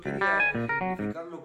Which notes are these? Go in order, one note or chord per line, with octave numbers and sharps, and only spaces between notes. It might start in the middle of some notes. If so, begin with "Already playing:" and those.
C#2
G3
G#5
A#2
A#4
F#3
G#2